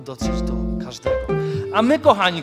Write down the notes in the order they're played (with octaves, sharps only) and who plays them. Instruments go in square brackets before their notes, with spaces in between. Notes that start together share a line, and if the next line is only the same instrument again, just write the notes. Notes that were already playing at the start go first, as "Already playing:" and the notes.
[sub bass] A1 [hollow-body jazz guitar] A2 F3
[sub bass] B1 [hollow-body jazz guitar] C5 C6
[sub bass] D#3 [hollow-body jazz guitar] G4
[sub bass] G2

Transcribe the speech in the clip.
dotrzeć do każdego. A my, kochani